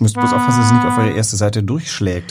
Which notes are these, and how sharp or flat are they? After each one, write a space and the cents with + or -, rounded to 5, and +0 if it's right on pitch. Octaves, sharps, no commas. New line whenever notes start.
B3 -5